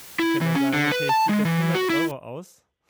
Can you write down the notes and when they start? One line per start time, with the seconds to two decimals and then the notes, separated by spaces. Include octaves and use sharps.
0.19 E4
0.41 E3
0.55 C#4
0.73 D3
0.92 B4
1.09 A5
1.29 G#3
1.45 E3
1.75 F#4
1.90 E4